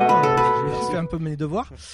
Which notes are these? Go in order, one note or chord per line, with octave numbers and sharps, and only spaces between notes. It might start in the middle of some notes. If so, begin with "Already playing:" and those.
Already playing: B2 A3 D#5 F#5
B4
A4
B4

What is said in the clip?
Hein, euh, j'ai fait un peu mes devoirs.